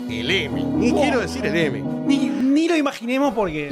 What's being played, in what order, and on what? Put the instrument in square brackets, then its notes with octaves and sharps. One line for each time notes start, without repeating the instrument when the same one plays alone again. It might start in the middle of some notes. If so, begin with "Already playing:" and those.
Already playing: [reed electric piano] B3
[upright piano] E1
E1
[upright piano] D#3 [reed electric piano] C#4
[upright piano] E2 [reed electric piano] D#4
[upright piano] E2
E2
G#3
C#3
[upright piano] D#3 [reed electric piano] B3
[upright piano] C#4 [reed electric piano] D#4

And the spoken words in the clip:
el M. Ni Oh. quiero decir el M. Ni, ni lo imaginemos porque.